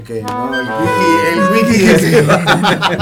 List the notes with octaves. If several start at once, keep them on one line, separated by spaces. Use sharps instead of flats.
B3
G6
A2
B4
C#5